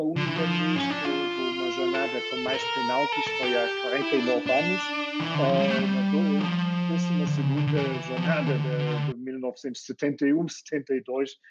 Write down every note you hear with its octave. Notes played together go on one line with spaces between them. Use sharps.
D3
E3
F3
C#4
D4
F4
A4
A4
A#4
A4
A4
G4
E4
D4
D4
E3
D3
F3
G3
A3
G3
F3
D3
D3
C#3
D3
D3
E3
F3
E3
D3